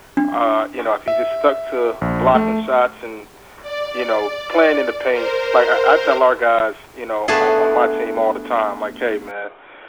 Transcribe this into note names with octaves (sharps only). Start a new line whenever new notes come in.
D4
E5
A#1
A3
D5
A#4 C5
A3 B3 D4 G#4 A4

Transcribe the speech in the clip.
Uh, you know, if he just stuck to blocking shots and you know playing in the paint, like I, I tell our guys, you know, on, on my team all the time, like, hey man,